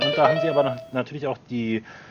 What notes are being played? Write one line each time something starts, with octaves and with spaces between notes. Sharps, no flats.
D5
A#4
D#5
E5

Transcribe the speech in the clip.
Und da haben sie aber noch, natürlich auch die